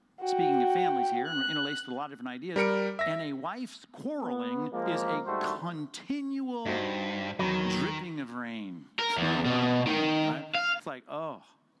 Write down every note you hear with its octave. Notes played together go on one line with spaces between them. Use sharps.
F#4 G5
F#6
G3 A#4 C#7 D7
E5 A#6
B3
F3 G#3 A#3
G#2 G3 A3 F#4 C5
G2 D#4 F#4 C5
E2 D#3 F#3 B5
A#4
E2
B2
D#3
F5